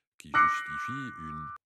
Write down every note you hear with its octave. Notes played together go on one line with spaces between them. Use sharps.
D6 E6 F#6 A#6 C7 C#7